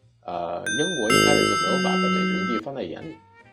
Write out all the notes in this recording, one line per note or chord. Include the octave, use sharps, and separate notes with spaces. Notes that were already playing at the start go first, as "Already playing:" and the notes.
G6
G#1 E6 C7 F7
F#3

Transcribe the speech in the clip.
呃，英国一开始就没有把北美殖民地放在眼里。